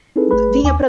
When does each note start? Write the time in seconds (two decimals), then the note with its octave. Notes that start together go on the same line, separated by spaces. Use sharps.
0.16 C4 D#4 E4 G#4 A4 B4
0.31 G#1 A3 G#4 B4 B5
0.64 D#2 G#5 D6